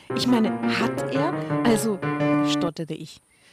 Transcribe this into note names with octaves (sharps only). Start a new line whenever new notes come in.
C3 C4
B2 B3
A#2 A#3
A#2 A#3
C3 C4
C#3 C#4
D3 D4
D#3 D#4
D3 D4
C#3 C#4
D3 D4
D3 D4